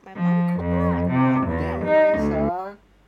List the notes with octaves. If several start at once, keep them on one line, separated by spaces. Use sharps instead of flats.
F3
F2
C3
E2
D#4
D2